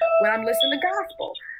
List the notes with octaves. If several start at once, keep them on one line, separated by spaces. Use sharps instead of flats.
E5